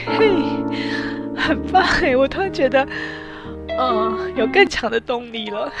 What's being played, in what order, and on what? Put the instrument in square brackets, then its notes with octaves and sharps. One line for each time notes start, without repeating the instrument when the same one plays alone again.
[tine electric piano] A3 C#4 D4 E4 A4 A#4
[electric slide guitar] E5
F#4
C4